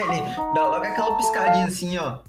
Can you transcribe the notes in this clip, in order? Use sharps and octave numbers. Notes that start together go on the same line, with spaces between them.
F#5
D#4
A5
A3
F5